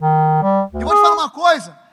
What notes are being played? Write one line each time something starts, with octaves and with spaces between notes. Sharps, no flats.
D#3
G3
D2
G#4